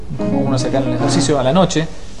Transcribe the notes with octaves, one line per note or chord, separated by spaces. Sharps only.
G#3 D#4
C#4
B2 C#4
D#4
B3 C#4
D#4
B2 C#4 F4
C#4